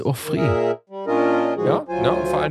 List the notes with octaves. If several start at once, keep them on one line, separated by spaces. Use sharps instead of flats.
D#3
A#2 G#4 A#4 E5
G3
A#2 C#4 D4 F4 A#4 D#5
A2 D#3 F3 G#3 F#4 G#4
D2 F#3 F4 C5 G#5